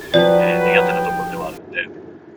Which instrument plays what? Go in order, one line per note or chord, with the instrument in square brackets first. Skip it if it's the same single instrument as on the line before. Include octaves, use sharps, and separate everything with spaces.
[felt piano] F3 [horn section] F#3 B4 [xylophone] D5 [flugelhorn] G5